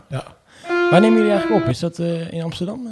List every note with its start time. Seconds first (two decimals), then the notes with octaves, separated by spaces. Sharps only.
0.65 F4
1.33 E4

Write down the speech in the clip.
Ja. Waar nemen jullie eigenlijk op? Is dat eh, in Amsterdam?